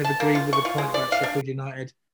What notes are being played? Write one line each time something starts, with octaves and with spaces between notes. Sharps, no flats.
A5
A#3
F4
C#6
F4
G#3
D5
F5
D4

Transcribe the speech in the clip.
of agree with the point about Sheffield United.